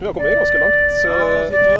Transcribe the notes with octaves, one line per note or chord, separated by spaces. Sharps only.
D5
D5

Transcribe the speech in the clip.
Vi har kommet ganske langt. Ja, nå sitter vi